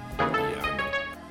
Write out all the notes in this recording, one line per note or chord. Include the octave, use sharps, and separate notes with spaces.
D#2 C#3 E3 G#4
A4
D#5
C#5
C#5